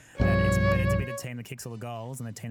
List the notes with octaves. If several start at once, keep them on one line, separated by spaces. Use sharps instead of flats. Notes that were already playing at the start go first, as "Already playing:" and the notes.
B1 G2 F3 C#5